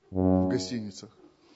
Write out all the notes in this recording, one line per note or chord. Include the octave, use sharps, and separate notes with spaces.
F#2